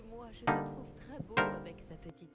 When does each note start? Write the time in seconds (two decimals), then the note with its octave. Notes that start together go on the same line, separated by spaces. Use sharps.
0.47 D3 G3 A#3 D#4
1.37 D3 G3 A#3 D#4 A#4 C5